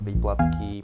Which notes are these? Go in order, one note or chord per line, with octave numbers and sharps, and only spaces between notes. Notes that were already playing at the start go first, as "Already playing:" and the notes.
Already playing: G#2
A#1
E2 F5 G#5